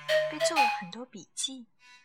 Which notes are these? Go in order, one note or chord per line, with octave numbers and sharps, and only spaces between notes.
D#5
E5
G#5